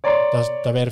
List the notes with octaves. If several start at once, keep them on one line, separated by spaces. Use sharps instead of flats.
C#5 D5 A#5 C6